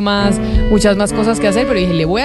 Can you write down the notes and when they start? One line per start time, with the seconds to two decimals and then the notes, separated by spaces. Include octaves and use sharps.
0.17 B2 G3 A3
0.55 B4
1.08 D3 A#3
1.38 D4 C#5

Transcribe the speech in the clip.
más, muchas más cosas que hacer. Pero dije, le voy a